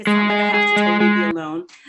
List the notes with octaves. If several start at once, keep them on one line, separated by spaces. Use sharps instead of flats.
G#3
G#4
G#4
G#3
G#3